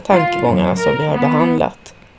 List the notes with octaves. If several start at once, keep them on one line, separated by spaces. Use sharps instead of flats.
F4
F#2
A#4
B3